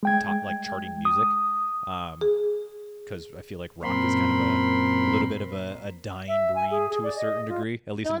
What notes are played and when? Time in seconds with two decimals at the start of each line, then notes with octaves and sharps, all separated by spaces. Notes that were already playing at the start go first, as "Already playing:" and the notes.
0.03 G#3 G5 G#6
1.05 D#6
2.21 G#4
3.83 F#2 A#2 C4 A#4 B5 C6
6.28 E5
6.55 G#5
6.71 G#4
6.90 G#4
7.04 D5
7.17 D#5
7.49 F4